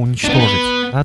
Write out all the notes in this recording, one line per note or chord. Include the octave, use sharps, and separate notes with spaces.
D4
B3
D#4
B3